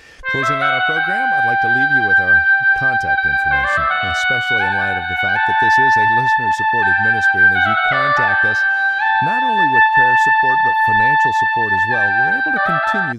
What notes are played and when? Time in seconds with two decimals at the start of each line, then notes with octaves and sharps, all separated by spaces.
0.25 C5
0.43 E5
0.62 F#5
0.79 F#5
0.97 G5
3.17 G5
3.52 C5
3.64 D5
3.77 E5
3.90 F#5
4.62 A5
4.73 G5
4.82 F#5
5.00 F#5
5.18 F#5
5.29 G5
5.36 A5
6.83 G5
7.56 F#5
7.66 E5
7.76 F#5
7.93 D5
8.18 A5
8.29 G5
9.02 A5
11.94 G5
12.31 G5
12.57 D5
12.67 E5
12.84 A5
12.94 G5